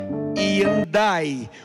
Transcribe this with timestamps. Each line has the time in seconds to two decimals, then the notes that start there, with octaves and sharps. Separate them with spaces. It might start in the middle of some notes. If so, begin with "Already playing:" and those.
Already playing: G2 D5
0.09 D3 A3
0.37 G2 D#5
0.65 D3 A3 D#5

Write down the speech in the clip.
e andai,